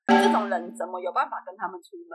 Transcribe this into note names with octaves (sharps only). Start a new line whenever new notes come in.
A#3 G4 D5 F#5 A5